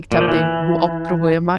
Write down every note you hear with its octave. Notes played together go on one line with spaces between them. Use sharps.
A#2
F3
E3